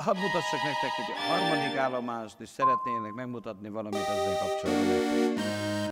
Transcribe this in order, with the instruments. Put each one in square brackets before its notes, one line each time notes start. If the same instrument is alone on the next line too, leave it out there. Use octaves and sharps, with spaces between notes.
[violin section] D#5 G#5 A#5 B5
A#3 D4 G4 A6
[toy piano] C6
[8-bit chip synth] G4 D#5
A#3 D4 F#4
G#2 D#4 G6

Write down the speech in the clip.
hadd mutassak nektek egy harmadik állomást, és szeretnének megmutatni valamit ezzel kapcsolatban nektek.